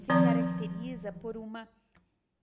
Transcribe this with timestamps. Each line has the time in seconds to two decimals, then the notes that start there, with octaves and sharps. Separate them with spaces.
0.10 D#3 F3 C4 D5 A#5